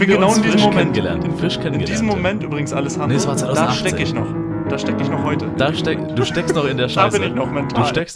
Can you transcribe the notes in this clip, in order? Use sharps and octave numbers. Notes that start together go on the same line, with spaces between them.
C#2 G#3
C#2
A3
E3
G#3
C#3
D#2 F#3
D#2 F#3
E3
E3
C#3
B2 G#3
B1
B1
B2
A1
A1
D#3
G#2
B2 E3
B1
F#3
B1
B2 A3
D#3 G#3
D#2
A3
D#2
D#3 G#3
A1 E3
A1
E3
G#2
G#1 G#3
G#1
A3
C#3
G#3
F#2
D#3 E3
D#2
E3
D#2
F#3
D#3
D#3 D#4
D#2
D#2
B4
D#3
F#1 A4
F#1
D#3
E2
B2
C#2
C#2
B2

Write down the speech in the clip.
wir genau uns in diesem frisch Moment, kennengelernt. In, frisch kennengelernt. In diesem. Moment übrigens, Alessandro, Nee, es war da 2018. stecke ich noch. Da stecke ich noch heute. Da steck, du steckst noch in der Da Scheiße. bin ich noch mental. Du steckst